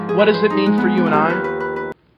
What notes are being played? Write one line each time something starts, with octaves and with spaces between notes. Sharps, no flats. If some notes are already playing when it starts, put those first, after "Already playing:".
Already playing: G#2 F3
G#4
B4
C5
D#4
G#3
G#3 B3
B3
F4
D#2 D#3 G4
B4
B4
B4
B4